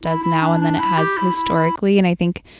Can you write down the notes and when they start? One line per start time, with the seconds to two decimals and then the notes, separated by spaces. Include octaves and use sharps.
0.04 E4
0.22 E4
0.42 D4
0.61 D4
0.79 E4
0.98 G4
1.17 E4
1.35 E4
1.54 E4